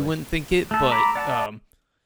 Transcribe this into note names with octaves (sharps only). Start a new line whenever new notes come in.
A3 A4
A#5 B5 D6
D5 F#5 A5